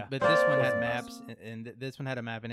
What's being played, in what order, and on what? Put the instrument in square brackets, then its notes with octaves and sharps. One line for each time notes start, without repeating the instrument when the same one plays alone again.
[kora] A#3 C4 [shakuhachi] D5